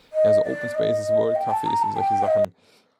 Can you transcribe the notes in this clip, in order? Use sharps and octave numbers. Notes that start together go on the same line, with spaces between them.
D#5
D5
D#5
G5
A5
A#5
A5
G5
D#5